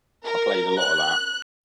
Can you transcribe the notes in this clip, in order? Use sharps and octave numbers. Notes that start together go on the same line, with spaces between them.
A#4
F#6